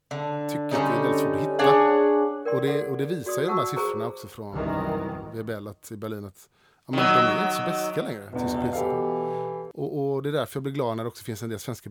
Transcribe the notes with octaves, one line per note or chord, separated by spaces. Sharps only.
D3
D3 G3 C#4 D#4
D4 G#4 C#5 F#5
A#4 D5 G5 C6
G#4 A4 D5 F#5 C6
F#4 D5 C6 D#6
F#5 A5 C#6 E6
G#4 C5 A#5 C#6
C2 F#2 D#3 E3
D#3 F#3
G1 E2 B2
E3 G4 A4 F5